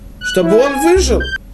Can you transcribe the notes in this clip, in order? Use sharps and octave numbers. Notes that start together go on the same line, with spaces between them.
F#6
E4
G#5
C2
G6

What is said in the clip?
чтобы он выжил?